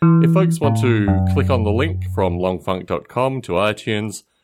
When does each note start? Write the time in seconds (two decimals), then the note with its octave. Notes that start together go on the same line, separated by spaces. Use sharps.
0.02 E3
0.64 A2
1.08 F#2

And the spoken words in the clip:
if folks want to click on the link from longfunk.com to iTunes,